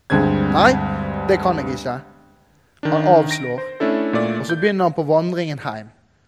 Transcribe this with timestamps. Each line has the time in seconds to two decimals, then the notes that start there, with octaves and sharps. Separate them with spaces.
0.10 D2 G2 G#3 C4 G#6
2.83 D#3 D4
3.31 A#6 D7
3.58 C5
3.80 A3 C#4 D4 E4 A4
4.13 A#2 A3 D5
4.50 G6